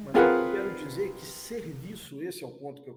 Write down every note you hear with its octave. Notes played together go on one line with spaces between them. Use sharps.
C4 F4 G#4 A#4 B4 F#5